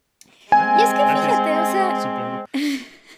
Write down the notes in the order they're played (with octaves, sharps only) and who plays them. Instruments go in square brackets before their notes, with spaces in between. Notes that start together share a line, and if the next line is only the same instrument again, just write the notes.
[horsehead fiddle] G#3 C4 [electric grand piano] G#5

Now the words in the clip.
Ah, y es que fíjate, o sea... Supongo.